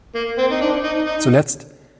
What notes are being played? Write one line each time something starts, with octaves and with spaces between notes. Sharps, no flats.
A#3
C4
D#4
D4
D#4
D#4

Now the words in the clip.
Zuletzt